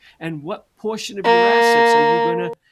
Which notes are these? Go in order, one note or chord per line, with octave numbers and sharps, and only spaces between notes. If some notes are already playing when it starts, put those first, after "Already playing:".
A#3